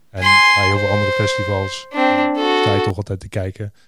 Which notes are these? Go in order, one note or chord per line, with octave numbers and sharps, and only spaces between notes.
G#5 C6
C5
C4 D4
F#4 A4